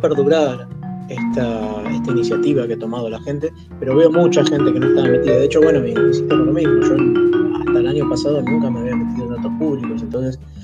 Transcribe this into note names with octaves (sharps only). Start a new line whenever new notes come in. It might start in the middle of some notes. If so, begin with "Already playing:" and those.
Already playing: A#2
F#3
B2
F#3
B2 A#3
B3
F#3
B3
D3 A#3 D4
D4 F4
F#3
D4 F4
D3
F#3
A#2
F3
D3 B3 D#4
D4 F4
F#3
D#4 F#4
B2 D#4 F#4
F4 G#4
F#3
G#4 B4
A#2 A#4 D5
F3 G#4 B4
D3 F4 G#4
F3 D#4 F#4
B2 F4 G#4
D#4 F#4
F#3 D4 F4
D4 F4
A#2 D#4 F#4
F3 D4 F4
B2 B3 D#4
F#3
A#3
B2 B3
A#3 D4
F#3
B3
D3 A#3
B3
F3
A#3 D4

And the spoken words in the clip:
perdurar esta, esta iniciativa que ha tomado la gente, pero veo mucha gente que no estaba metida. De hecho, bueno, insisto con lo mismo, yo hasta el año pasado nunca me había metido en datos públicos, entonces